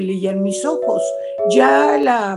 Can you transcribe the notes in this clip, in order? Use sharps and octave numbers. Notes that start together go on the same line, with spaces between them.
F#4
D5
F#4
B4
C#5 E5
C#5
C#5
G#4 E5
G#4
E5
G#4
G#5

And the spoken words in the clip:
leía en mis ojos. Ya la